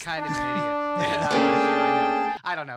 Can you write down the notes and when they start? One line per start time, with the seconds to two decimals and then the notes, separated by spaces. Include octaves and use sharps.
0.18 D4
1.31 A3 A#3 C#4 G#4 G5 A5